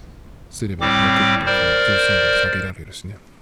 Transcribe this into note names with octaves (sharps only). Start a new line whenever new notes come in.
A2 G3 C4 D6
A#4 C5 D5